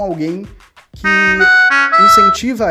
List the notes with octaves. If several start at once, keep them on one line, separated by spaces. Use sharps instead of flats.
D#4
F#5
C#4
E5